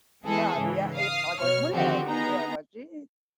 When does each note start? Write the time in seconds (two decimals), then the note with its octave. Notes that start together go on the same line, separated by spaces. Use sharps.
0.24 E3 G#3 B3 G#4 A4
0.56 G#2 C#3 E3
0.96 F5 D#6
1.39 B2 C#5 F6
1.74 D3 D#3 F3 C4 F#4 G4
2.06 B3 D#4 G#4 A#5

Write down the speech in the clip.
Sabe? E, porque ela gosta de mulher, entendeu? Ela gosta de